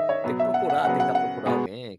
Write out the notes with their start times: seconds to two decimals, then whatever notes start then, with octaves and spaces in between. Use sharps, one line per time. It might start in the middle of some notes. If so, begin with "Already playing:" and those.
Already playing: D#3 D#5 E5
0.09 C#5
0.24 B2 F#3 B3
0.39 E5
0.54 F#5
0.70 F#5
0.85 C#3 F#3 B3 F#5
1.00 F#5
1.15 F#5
1.46 B2 G#3 B3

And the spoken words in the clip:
tem que procurar, tentar procurar alguém.